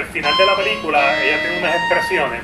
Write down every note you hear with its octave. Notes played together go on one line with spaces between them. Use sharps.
C6
C#5
D#4 E5
A#5